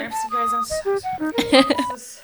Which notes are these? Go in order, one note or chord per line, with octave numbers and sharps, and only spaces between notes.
A5
D#6
D#5
G4
F#5
D#4
A#4
D#6
B5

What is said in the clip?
worse. You guys, I'm so sorry. This is